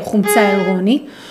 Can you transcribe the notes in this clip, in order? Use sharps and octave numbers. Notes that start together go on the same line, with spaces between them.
G#4